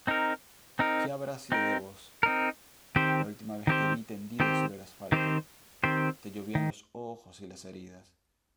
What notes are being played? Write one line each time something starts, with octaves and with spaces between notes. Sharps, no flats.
C4 D#4 A#4
C4 D#4 A#4
C4 D#4 A#4
C4 D#4 A#4
D#3 C4 G4 C5
D#3 C4 G4 C5
D#3 C4 G4 C5
D#3 C4 G4 C5
D#3 C4 G4 C5
D#3